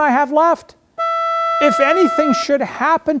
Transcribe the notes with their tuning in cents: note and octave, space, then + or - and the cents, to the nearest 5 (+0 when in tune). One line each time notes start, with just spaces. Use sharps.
E5 +15